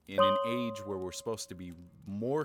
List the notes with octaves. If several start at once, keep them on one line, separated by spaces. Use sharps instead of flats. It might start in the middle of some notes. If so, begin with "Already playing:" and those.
C#5 C6 D#6 F#7 G7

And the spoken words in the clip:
in an age where we're supposed to be more